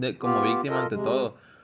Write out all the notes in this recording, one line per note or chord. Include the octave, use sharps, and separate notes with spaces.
B3 F4 G4
F4 A4 A#4 D#5
C3 G#3